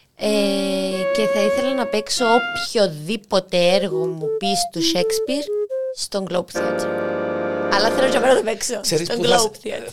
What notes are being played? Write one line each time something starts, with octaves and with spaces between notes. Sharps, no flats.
C#4
C#5
F5
C5
F#4
A4
F5
E4
A4
D5
G#4
C5
G2 F3 G#3 A#3 E4 D5